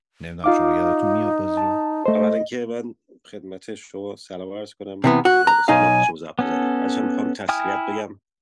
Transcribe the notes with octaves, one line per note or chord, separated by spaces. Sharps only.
D#4 F4 F5 D6
A5
A3 C5 D#5
C3 E3 B3
F#4 F#6
A#5
B1 D#4 F5 G#5
B3 C#4 A4
E4 G5 G#5 D#6 F6